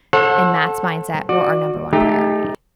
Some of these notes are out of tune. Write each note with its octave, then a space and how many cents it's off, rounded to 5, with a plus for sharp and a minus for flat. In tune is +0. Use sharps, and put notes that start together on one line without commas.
A4 -5 C5 +45 F#5 -25
F#4 -15 D5 +20
A3 -15 D#4 +0 G4 +30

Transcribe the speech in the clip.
and Matt's mindset were our number one priority